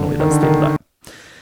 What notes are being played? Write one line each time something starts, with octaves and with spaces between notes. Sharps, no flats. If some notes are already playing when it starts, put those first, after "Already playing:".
Already playing: D3
D#3
D3
D#3